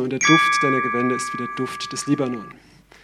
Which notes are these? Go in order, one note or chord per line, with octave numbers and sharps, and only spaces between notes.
D6 G#6 B6 C#7 D7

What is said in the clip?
und der Duft deiner Gewände ist wie der Duft des Libanon.